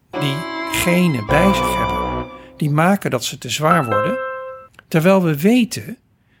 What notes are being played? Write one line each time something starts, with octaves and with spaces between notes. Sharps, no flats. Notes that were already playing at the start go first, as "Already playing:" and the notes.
C#4 D4 E4 F#4 C6
B1 C4 F4 D5 B5 D6
E6
C5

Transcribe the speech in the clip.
die genen bij zich hebben, die maken dat ze te zwaar worden, terwijl we weten